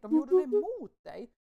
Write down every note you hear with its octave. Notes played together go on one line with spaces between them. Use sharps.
D#4
F#4
G#4